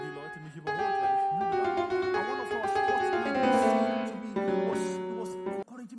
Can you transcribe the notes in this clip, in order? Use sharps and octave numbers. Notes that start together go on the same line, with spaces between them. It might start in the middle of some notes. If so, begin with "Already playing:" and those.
Already playing: F#4 G#4
G#4
G4
G4
G4
F#4
F4
F4
F#4
F#4
G#4
G#4
G4
G#4
G#4
F#4
F4
C#4
C4
B3
A#3
A3
G3
F#3
F#3
G3